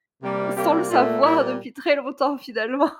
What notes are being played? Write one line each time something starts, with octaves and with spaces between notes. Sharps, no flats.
C3 G3 A#3
C3 G3 A#3 G4
A#2 A3 F4
A#2 G3 A#3 E4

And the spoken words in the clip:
sans le savoir depuis très longtemps finalement.